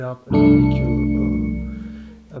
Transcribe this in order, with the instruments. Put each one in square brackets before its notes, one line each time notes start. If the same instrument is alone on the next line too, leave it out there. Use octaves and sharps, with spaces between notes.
[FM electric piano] C2 G2 F3 A3 D4 C#7